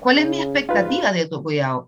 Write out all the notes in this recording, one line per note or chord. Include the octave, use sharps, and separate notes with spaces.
C#3
G#2 F4 B4